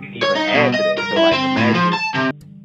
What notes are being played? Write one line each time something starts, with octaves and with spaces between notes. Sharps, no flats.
C#5
D#4
B2
D#5
A#4
E4
C4
A2
F3
A5
C3